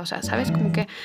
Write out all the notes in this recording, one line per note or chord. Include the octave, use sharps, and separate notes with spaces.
G2
E3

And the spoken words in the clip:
O sea, ¿sabes? Como que